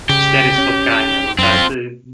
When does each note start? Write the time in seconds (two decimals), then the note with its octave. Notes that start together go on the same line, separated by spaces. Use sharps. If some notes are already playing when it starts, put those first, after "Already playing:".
0.09 C#3 G4
0.58 C#4
1.39 F#2 C4 F4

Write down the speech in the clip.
cztery spotkania, bo, ta,